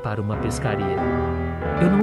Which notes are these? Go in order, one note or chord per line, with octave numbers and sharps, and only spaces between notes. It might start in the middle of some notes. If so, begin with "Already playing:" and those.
Already playing: B4
C#2 B2
G4
G4
E2 B2 G4
D2 D3 B4
D5